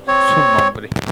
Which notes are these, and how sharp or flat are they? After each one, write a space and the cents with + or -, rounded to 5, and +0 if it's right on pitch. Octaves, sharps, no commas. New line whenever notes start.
C4 +0 C#5 +0